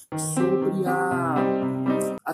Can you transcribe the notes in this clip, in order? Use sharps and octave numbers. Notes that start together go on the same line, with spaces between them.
D#3
C4 G4
D#3
C4 G4
C3
G3 C4 D#4
C3
G3 C4 D#4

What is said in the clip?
sobre a, a